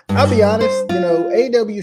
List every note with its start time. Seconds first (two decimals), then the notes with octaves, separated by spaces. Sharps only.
0.09 G2
0.61 C5
0.89 F4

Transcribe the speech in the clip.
I'll be honest, you know, AW